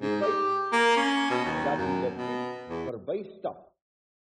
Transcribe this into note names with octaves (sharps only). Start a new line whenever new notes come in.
G#2
G4
A#3
C#4
B2
D#2
F#2
B2
E2